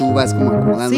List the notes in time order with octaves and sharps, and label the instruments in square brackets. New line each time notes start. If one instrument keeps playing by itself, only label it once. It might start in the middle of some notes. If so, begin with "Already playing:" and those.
Already playing: [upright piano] F5
[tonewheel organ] G#2
G#2
G#3
C3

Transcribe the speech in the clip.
tú vas como acomodando.